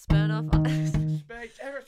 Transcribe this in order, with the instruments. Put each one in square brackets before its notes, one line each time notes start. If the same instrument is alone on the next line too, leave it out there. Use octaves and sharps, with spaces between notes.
[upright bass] D#3
D#3
D#3